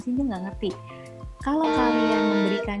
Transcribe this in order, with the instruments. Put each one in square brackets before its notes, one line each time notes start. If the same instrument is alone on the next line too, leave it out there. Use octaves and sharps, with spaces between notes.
[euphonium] D#4 [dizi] A#4 [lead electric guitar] E5 A5